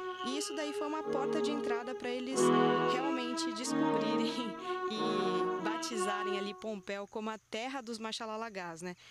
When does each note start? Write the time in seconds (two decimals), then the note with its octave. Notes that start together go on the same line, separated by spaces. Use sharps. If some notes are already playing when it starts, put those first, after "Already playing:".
Already playing: F#4
0.38 G#4
1.04 D#3 A#3 C#4
2.34 E3 G#3 B3 F#4
3.00 E4
3.65 D#3 A#3 C#4 D#4
4.32 E4
4.64 F#4
4.96 D#3 F#3 A#3 F#4
5.62 E4
5.95 F#4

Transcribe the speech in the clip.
e isso daí foi uma porta de entrada para eles realmente descobrirem e batizarem ali Pompéu como a terra dos machalalagás, né?